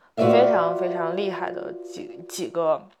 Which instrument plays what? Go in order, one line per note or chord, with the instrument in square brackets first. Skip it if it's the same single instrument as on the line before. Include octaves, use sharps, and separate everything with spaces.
[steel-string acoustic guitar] F4 F#4 B4 D5 E5 F5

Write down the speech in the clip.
非常非常厉害的几几个，